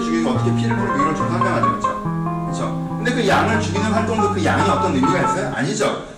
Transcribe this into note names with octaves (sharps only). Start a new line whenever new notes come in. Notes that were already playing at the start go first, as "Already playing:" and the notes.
Already playing: A#3
A#2
A#4
G3 B4
C5
C#5
A#2 C5
C5
G#3 C#5
C5
E3
F4
C4
E3
G2 F4
D#4
F#3 D4
F4
G2 G#4
F#3 A4
G#4
A4
C#3 A4
A4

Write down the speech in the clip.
죽이고 어떻게 피를 뿌리고 이걸 주로 설명하죠. 그렇죠? 그렇죠? 근데 그 양을 죽이는 활동도 그 양이 어떤 의미가 있어요? 아니죠.